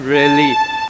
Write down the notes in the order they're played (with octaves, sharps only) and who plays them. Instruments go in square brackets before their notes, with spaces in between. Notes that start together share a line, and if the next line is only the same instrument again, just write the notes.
[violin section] A5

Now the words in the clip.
really